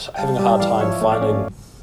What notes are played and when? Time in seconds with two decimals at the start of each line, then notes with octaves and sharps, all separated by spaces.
0.14 G5
0.19 G3 F5 A5
0.39 G3
0.60 E3 D5 F5
0.80 F3 C#5 E5
1.02 A3
1.12 D5 F5
1.21 C#4